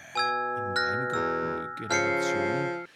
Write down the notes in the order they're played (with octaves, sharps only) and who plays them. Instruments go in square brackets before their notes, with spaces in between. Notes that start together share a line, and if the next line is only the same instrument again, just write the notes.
[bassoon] B2 [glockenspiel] G#5 E6 G#6
[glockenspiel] F6 F#6 A#6
[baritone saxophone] E2 [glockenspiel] E6
[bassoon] C#3 [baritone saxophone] F3 [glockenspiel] F6 C7 C#7